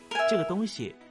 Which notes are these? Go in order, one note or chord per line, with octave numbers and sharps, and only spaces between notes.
A#4 E5 G#5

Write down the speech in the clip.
这个东西